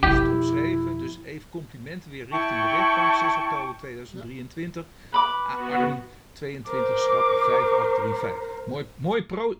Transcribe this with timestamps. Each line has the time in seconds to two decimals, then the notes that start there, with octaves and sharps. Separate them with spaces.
0.03 F2 B2 E4 G4
2.31 E4 G5 A5 C#6
5.12 B4 B5 D6
5.49 B3 F#4
6.68 A#4 C5 D6